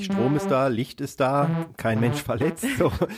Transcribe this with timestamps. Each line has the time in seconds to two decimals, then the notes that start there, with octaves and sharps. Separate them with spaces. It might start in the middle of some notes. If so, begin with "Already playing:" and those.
0.09 G3
1.42 E3
1.96 C3
2.07 D3
2.41 E3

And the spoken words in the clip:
Mhm. Strom ist da, Licht ist da, kein Mensch verletzt so,